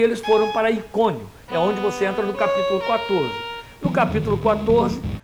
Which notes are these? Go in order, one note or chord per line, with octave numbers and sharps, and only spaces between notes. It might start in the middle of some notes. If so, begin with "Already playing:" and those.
G#5
B3
C#5
A#4
E3 F#3 B3
E2 D3 D#3 G3
A#1 A2 D3
D2 G#3
D1 D#2 A2 F#3
A#1 E2 G#2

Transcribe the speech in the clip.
eles foram para Icônio, é onde você entra no capítulo 14. No capítulo 14,